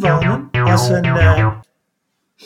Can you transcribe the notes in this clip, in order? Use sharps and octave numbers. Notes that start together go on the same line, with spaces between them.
D3
C3
B2
A2
B2
C3
F#2
A2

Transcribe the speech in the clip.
wonen als een eh,